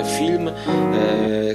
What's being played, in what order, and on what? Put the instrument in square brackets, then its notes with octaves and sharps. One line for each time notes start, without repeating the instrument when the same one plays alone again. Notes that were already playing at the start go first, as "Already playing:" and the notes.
Already playing: [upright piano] E3 G#3 C#4 F5
D#3 F#3 B3